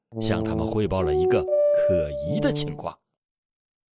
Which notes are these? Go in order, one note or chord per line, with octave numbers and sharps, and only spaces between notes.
A2
F#4
D5
D3